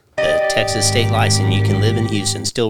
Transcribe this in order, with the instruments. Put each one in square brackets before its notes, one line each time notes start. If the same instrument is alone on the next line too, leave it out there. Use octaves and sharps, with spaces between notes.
[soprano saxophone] G4 [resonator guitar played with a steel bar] D5 D#5
[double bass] G#1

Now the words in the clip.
the Texas state license. You can live in Houston, still